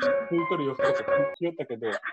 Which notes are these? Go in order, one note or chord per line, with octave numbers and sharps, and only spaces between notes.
C#5
C6
C#5
C#5